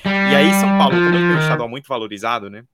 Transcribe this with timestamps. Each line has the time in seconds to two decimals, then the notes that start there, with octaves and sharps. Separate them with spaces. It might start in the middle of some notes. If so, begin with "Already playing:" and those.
0.06 G3
0.92 F3
1.13 F3
1.34 D#3